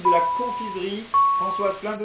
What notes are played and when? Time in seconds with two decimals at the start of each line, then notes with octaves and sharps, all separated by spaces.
0.05 B5
1.14 C#6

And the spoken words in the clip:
de la confiserie. Françoise, plein de